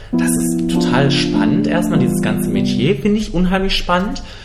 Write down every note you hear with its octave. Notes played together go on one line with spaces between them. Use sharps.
F3 B3 E4
F3 B3 D4 F4
F3 A3 D4
E3 G3 B3 F4
C3 G3 B3